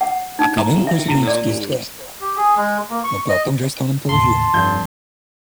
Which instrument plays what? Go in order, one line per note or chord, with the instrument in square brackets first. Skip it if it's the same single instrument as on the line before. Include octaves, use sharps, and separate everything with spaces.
[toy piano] F#5
D#4
A#5
E5
E4
D5
[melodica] G4
G#4
G#3
A#3
C#6
D#5
[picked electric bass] D#2 A2 C#3 [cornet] A5 [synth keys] C6
[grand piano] F1 G6 [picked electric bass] G2